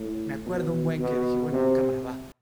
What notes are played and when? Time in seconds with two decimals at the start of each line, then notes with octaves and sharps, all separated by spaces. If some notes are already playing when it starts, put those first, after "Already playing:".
Already playing: A2
0.46 B2
0.99 B2
1.52 C3